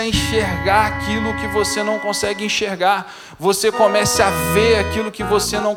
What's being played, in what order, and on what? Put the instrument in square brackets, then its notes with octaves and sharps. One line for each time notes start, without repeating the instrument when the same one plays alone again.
[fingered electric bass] E1 A1 [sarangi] C#4 [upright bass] D4 [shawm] B5
[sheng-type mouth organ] B3 A#5
[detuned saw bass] E2 [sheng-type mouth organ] B4 D#5 D#6
[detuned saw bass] A#1 [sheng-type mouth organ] F#4 G#4 A#4
[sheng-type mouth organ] F#4 G4 A#4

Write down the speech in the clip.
a enxergar aquilo que você não consegue enxergar, você comece a ver aquilo que você não